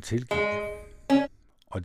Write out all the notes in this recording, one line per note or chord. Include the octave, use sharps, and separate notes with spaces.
G#3
C#4